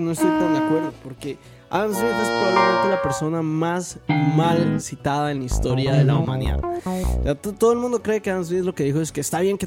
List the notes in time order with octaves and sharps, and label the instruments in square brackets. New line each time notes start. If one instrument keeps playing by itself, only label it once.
[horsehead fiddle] D#4
[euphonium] A#2 [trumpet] A#4
[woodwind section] C#5 G5 [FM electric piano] A#5 C6 D6
[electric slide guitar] D#3 D4 F5 G5 G#5
A2 D#3 G#3 B3
[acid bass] G#1
C3
C#3
E3
C3
C#2
F4
F#3
B1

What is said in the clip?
no estoy tan de acuerdo. Porque Adam Smith es probablemente la persona más mal citada en la historia de la humanidad. todo el mundo cree que Adam Smith lo que dijo es que está bien que